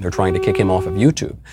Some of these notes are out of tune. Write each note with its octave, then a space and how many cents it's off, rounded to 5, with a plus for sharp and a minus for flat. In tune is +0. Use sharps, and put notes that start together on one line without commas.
F#4 +45